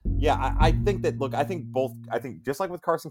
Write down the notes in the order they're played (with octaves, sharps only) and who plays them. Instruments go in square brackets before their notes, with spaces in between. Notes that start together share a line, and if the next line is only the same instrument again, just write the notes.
[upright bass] F#1
A#2